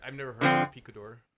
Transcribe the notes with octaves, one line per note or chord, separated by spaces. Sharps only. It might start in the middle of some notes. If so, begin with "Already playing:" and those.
D3 F3 C4